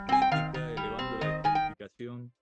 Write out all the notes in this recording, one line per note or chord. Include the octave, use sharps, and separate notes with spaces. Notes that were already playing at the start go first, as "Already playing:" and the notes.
Already playing: G3
C4 G#5
G5
D#3 F5
D#3
G3
C4
D#3 D#5
D#3 G#5
G5